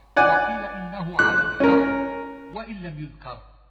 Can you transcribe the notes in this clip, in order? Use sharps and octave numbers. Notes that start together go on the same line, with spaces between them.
D5 F#5 G#5
F#6
C#4 A#4